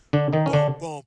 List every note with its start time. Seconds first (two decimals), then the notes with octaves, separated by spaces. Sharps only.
0.13 D3 D4
0.33 D#3 D#4
0.46 C#4
0.53 D3 D4